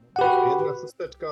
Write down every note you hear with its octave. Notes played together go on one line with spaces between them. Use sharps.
F#4 G4 B4 F#5